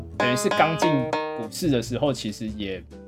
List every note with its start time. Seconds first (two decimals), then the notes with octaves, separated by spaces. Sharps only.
0.20 G#3
0.51 G#3
0.82 D#3
1.13 D#3